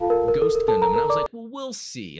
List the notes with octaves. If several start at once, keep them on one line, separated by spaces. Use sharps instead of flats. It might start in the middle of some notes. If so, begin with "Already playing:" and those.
Already playing: F4 A4 F5 A5
A#4
A#4
A4
A#4
A4 A5
A#4 A#5
A#4 A#5
D5 D6